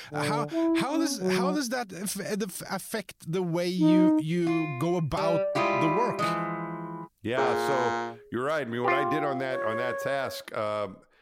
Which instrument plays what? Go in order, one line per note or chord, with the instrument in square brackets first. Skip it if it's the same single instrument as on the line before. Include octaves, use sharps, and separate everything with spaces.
[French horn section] D3
E4
C#4
F#3
[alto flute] D#4
[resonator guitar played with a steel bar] F4
G3
G3 G#3 E4 F4 G4
E3 F3 G#3
[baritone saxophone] A#2 [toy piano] G#4 C#5
[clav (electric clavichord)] F4 G4
[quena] C#5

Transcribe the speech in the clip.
How how does how does that affect the way you you go about the work? Yeah, so you're right. I mean, what I did on that on that task, um,